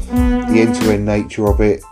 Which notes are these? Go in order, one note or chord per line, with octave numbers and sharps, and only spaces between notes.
B3
B3